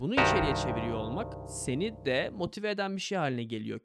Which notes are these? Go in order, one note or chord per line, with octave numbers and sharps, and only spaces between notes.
C2 G2 D#3 F#4 G4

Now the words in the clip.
bunu içeriğe çeviriyor olmak seni de motive eden bir şey haline geliyor.